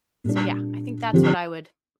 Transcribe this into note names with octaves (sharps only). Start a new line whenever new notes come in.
A#2 G3 A#3 D4
D3 F3 C4 G4